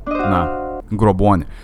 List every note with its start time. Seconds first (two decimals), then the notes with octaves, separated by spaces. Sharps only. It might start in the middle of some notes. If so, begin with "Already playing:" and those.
0.06 D4
0.11 D#5
0.15 C5
0.19 F#4
0.23 F5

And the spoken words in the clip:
na, grobonį.